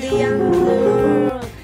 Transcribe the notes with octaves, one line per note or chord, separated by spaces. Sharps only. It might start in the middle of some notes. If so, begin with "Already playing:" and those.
A#2 G#4
G#3
F#4
F3 F4
F#4
G#3 A#4
A#4
B2 G#4
G#3 D4